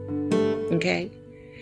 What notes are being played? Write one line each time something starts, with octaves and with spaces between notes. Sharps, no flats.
D3
G3 A3